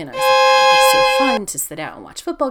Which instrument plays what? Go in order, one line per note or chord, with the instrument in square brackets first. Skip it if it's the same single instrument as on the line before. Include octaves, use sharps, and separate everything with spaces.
[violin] C5 G#5